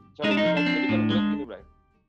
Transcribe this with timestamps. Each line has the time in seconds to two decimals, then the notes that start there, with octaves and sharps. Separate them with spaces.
0.24 G#3 D#4
0.31 D4
0.37 D#4
0.45 F3
0.57 D4
0.66 C4
0.89 A2
1.10 G#3